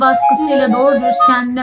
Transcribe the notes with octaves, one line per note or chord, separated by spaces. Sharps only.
F5
G#5
D#4
C#5
F#5
C#5
F5
D#6